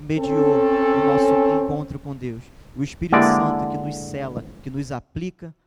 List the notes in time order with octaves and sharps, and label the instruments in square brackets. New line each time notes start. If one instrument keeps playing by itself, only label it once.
[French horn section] C4 C#4 A4
[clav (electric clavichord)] D3 G#3 D5 [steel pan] A#3 E4 G4